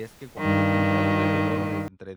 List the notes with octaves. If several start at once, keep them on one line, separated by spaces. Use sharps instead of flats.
G2 D#3